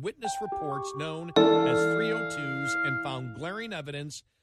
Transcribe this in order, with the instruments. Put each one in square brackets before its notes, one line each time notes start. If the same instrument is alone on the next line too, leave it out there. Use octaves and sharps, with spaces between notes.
[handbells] G5
G4
C#6
[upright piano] E3 [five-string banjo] A4 [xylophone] D5 [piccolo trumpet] F5